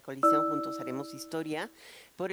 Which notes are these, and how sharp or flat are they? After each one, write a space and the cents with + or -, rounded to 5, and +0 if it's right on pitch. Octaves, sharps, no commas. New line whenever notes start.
E4 -25 D5 +5 E6 +0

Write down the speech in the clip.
coalición Juntos Haremos Historia, por